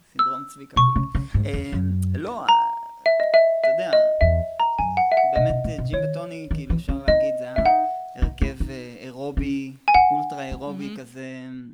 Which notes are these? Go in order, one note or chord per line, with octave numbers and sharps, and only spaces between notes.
E6
B2 C#6
C#3
C#3
G#2
E2
F#2
A#5
E5
D#5
E5
E5
D#5
E2 E5
A#5
F#2 G#5
F#5
E5
F#5
B2 D#5
B2
A#2
B2
D#3 C#5
D#3
E3
C#4
D#4 D#5
E4 E5
D#4 F#5
D#4
E4
D#4
C#4
G#5
D#4 F#5
E4